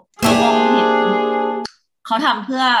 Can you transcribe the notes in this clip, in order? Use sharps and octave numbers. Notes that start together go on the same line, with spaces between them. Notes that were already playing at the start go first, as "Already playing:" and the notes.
A#3 D4 E4 G4 G#4 C5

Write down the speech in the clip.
เขามองเห็นเขาทำเพื่อ